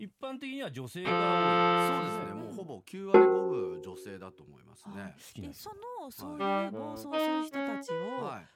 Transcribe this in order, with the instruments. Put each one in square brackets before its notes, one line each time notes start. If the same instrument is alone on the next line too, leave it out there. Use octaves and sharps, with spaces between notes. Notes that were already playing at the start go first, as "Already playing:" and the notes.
[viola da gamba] F3 A4
[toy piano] C#4 F#4 G4 A#4 C5 A5
[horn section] G3
A2
D#4
C#4
B4